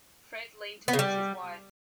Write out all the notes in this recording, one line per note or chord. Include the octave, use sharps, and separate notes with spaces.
B3
C#3
G3